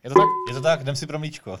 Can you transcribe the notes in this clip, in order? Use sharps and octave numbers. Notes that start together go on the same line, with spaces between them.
F#4